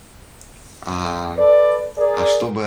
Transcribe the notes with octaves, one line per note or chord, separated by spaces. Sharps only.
A4 B4 D5
G#4 A#4 D5